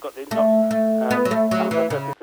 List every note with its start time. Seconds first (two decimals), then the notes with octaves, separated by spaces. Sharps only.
0.31 A3
0.71 A3
1.11 B3
1.25 F#3
1.31 A3
1.51 F#3
1.71 E3
1.90 C#3